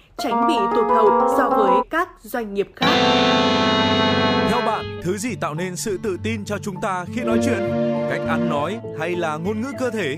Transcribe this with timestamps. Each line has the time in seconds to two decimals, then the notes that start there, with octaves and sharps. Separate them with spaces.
0.19 F5
0.31 A#3
0.42 D6
0.57 A#5
0.71 G#4
0.89 B4
1.06 A#3
1.20 C4
1.32 C#4
1.51 C4
1.67 B4
2.83 E2 G2 A3 B3 C4 G#4 G5
7.18 A#3 F4 D5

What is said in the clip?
tránh bị tụt hậu so với các doanh nghiệp khác. Theo bạn, thứ gì tạo nên sự tự tin cho chúng ta khi nói chuyện? Cách ăn nói hay là ngôn ngữ cơ thể?